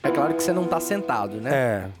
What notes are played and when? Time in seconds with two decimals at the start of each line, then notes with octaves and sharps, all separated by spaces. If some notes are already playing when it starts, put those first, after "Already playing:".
0.04 E3 B3 E4 F4